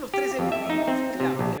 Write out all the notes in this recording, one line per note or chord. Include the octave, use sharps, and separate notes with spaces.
G4
F2
E5
D#4
C4
C3
A#1